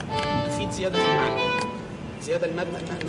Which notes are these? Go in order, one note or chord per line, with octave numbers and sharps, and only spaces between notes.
D4 A4
C4 E4 G4 A4
B4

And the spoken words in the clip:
تفيد زيادة في المعنى. زيادة المبنى